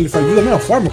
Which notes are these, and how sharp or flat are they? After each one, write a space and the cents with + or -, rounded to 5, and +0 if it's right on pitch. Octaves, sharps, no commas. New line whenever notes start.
G#4 +5